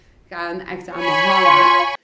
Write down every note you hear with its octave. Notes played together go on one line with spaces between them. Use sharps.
C#5 G#5 B5 C#6
F4